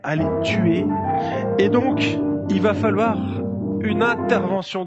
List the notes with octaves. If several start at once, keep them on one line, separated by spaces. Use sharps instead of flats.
F2 E3 A#3 E5
A2 F3 A3
G2 D3 A3
A5
C3 E3 A#3 G5
F5
A2 G3 A#3 C5
A#4
A2 F3 A#3 D4
D4
A2 E3 A#3 D4
G2 D3 G3 A#3
G2 F3 A#3 D4
A2 E3 A#3 D4
G2 F3 A3 C4
A#2 G3 A#3
G2 E3 A#3
C3 F3 A#3 F4
A4
C3 G3 A#3 F4